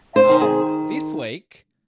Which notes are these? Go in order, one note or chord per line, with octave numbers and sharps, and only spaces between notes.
C5
D#3
G#4